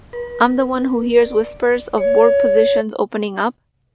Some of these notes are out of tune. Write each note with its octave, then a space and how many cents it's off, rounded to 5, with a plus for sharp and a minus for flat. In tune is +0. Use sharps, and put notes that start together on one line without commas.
B4 -40
D5 +5
C#5 +15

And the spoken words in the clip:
I'm the one who hears whispers of board positions opening up,